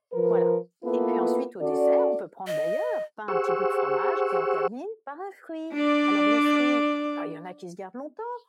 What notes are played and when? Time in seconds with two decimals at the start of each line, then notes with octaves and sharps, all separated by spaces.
0.13 F3 A#4 B4
0.84 A#3 B3 E4 F4 A4 B4
1.61 C#4 F#4 A4 D5
2.47 D#5
3.28 G4 G#4 C5 F#5 C#6 E6
5.74 D4 D5